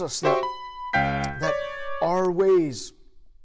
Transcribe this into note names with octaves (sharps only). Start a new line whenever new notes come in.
F#4 G4 C5 E5 G5 C#6
B5
C#2 C#4 F5 G5 G6 B6
C#5 D5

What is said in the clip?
us that that our ways